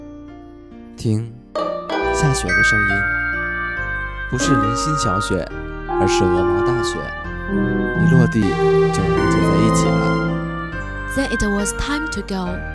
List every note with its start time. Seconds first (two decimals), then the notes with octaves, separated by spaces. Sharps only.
1.55 D5 D#5
1.90 E4 G4 B4 G5
2.48 G6 B6 C#7
4.40 C#4 D#6
5.89 F4 G5 G#5
7.48 B2 G3 D#4
7.95 G2 E3
8.42 D#3 E3 G4
9.17 A2 E3 C4 E4 C6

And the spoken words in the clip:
听，下雪的声音，不是零星小雪，而是鹅毛大雪，一落地就凝结在一起了。Then it was time to go,